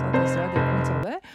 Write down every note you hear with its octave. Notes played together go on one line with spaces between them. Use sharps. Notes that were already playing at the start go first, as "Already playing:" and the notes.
Already playing: F1
F2 C5
F1